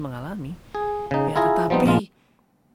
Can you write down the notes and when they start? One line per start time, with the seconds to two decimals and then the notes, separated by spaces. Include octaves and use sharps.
0.75 G#4
1.11 C#3 D#4
1.36 E4 F4 G#4 A#5
1.70 F3 G3 B3 C4 D#4
1.86 A#1 G#3 F4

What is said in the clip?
mengalami. Ya tetapi